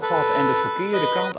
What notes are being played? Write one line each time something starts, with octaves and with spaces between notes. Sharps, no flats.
A4 B4
B4 D#5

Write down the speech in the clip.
God en de verkeerde kant